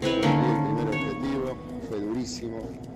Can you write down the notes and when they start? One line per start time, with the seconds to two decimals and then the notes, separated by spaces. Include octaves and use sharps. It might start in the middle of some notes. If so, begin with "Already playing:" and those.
0.02 C4 E4 B4 C#5
0.23 D3 D#3 A#3 C#4
0.92 C#5